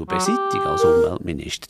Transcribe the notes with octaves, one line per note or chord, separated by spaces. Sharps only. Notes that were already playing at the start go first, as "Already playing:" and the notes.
F#3
G4
A#4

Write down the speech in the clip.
beseitige als Umweltminister,